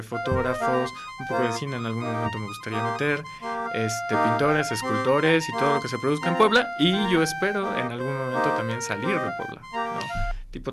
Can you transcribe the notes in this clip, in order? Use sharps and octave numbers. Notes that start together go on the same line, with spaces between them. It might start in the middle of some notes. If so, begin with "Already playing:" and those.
F5
C5
A#4
C5
D#5
A#3 G4 F5
A#5
C6
D#6
C6
G5
A#3 F4 C5
D#6
C6
C6
D#6
C6
A#3 D#4 G4 D#6
G5
A#5
C6
D#6
C6
A#3 G4 D#6
C6
D#6
C6
C6
A#3 G4 C6
F5
A#3 D#4 G4
G5
F5
A#5
C4 G4 C6
C6
A#5
C6
G5
A#5
A#5
A#3 G4 C6
C4 F4 A#5
A#5
A#5
F5
A#3 F4 G5
A#5
G5
A#3 G4 G5
D#5
C5
A#3 D#4 G4
A#4
C4 G4 C5
D#5
F5
G5
C6
A#3 G4 A#5
G5
A#5
F5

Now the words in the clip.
fotógrafos, un poco de cine en algún momento me gustaría meter, este pintores, escultores y todo lo que se produzca en Puebla y yo espero en algún momento también salir de Puebla, ¿no? Tipo